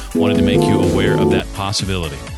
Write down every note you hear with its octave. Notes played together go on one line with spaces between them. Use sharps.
B3 E4 G#4
A3 B3
D#3 F4 A4
C4
D#3 F#4 A4
A3 F4 F#4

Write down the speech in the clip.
wanted to make you aware of that possibility.